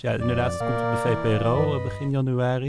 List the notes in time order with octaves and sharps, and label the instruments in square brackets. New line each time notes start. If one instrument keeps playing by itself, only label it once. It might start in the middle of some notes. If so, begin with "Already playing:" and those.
[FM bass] F2 [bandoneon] D5
[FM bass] A#2 [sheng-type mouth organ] A#3 A#4 [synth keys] F5
[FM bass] E3
[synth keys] G2 B4 [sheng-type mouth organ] D#5 B5